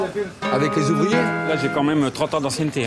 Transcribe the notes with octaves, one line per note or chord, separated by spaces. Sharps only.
G3 G#3 C#5 D#6
E3 F5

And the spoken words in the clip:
avec les ouvriers. Là, j'ai quand même 30 ans d'ancienneté.